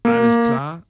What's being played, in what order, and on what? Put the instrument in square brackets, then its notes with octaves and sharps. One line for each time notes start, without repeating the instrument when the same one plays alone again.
[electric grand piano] A#3